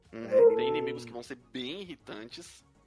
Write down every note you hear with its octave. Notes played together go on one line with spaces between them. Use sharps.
C5
A#4
A4